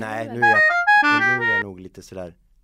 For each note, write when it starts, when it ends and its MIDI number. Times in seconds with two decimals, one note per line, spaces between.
0.42 0.53 80
0.54 0.69 75
0.70 0.81 77
0.87 0.99 80
1.03 1.17 62
1.20 1.34 67
1.40 1.60 70